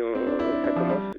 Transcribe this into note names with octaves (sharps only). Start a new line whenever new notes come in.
C4
D4
E4
D4
D4
F3
G3